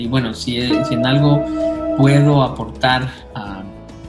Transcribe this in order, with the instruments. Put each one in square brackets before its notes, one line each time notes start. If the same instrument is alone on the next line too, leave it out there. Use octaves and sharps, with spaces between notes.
[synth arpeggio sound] D#4 E5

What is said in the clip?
Y bueno, si, si, en algo puedo aportar a,